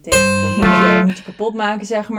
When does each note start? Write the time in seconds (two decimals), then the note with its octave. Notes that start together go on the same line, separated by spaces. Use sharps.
0.12 G2 C5
0.62 F#3 A3 F4